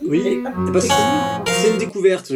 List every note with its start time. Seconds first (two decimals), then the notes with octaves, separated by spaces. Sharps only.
0.14 B3
0.54 F#2 F#3
0.90 A2 F3 C#4 F#5
1.46 F3 F#3 A#4 F5